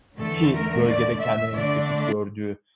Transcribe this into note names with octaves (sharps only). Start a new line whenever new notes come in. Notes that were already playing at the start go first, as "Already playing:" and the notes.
E2 D3 A3 A4
A#4
D5
E5
D3 A3 D4 D5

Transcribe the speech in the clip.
iki bölgede kendine müttefik gördüğü